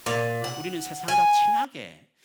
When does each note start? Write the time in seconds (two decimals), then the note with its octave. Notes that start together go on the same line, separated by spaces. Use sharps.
0.06 A#2
0.44 F#5
1.08 G#5